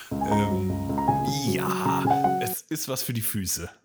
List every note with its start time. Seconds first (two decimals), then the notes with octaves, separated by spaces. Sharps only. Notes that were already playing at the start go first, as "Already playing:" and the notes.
0.11 C#2
0.21 G#5
0.31 G#2 A#5
0.51 F#3
0.69 C#2
0.89 C#2
0.98 A#5
1.08 C#3 G#5
1.27 C#3
1.47 F#3
1.66 F#3
1.85 C#3 A#5
2.05 C#3 G#5
2.11 F#5
2.24 F#3 F#5